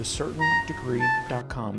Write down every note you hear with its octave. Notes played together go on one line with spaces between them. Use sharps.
A#5
A5